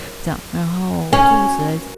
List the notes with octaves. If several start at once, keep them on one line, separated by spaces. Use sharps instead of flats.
C#4